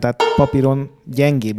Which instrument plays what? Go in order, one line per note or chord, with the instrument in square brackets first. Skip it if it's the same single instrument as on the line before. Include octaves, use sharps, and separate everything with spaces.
[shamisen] A4 A#4